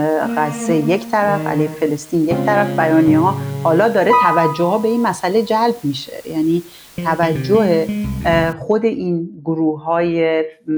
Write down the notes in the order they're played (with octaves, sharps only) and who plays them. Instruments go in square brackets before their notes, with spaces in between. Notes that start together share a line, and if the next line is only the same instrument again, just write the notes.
[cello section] A#3
D#3
[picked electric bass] C#3 C#4 [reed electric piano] G#3 C4 F4
[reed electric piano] A2 F#3 [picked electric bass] C#3
[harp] B5 D#6
[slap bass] F3
D#3
C3
G#3
G#3
C2
D2
F#1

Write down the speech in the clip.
غزه یک طرف علیه فلسطین یک طرف. بیانیه ها حالا داره توجه ها به این مسئله جلب میشه. یعنی توجه خود این گروه های